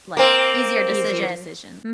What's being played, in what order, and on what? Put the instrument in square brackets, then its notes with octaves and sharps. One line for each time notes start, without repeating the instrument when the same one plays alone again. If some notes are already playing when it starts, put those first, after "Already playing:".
[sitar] A#3 C4